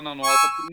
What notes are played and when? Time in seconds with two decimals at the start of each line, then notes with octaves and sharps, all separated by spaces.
0.23 C#6
0.26 G#5
0.29 E6